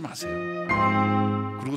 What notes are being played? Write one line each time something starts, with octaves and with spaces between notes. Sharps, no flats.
F3 D#5
G#2 C4 C6 C7